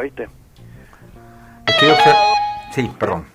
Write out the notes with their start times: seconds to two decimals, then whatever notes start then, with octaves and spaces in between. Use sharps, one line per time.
1.69 E5
1.79 D#5
1.90 F#5
2.00 G#5